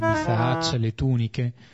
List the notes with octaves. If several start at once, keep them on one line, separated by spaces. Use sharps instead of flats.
E4
D#4
F3
E3